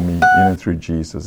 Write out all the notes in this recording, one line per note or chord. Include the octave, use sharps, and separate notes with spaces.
F#5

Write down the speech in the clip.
me in and through Jesus.